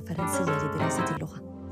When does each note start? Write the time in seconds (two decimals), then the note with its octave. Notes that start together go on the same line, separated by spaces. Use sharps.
0.18 G3 D4
0.33 C#4
0.47 G#3 C#4 A4
0.79 C3 D#3 D#4 D5
0.97 B3 E4 C5 D#5